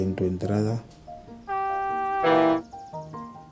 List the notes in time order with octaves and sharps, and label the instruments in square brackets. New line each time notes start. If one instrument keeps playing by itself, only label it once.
[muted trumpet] G4
[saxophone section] A#2 E3